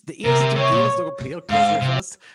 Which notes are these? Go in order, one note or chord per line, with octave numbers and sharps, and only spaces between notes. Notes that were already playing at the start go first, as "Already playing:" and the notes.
C3 A#4
C3
C3 C#5
A#2
G#2 F5
C3